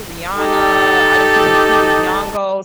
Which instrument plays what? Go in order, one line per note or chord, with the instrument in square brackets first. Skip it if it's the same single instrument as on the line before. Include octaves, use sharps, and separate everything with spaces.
[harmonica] D#4 G4 A4